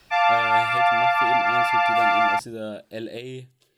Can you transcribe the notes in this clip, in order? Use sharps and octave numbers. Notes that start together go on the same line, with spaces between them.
F5 A5 D6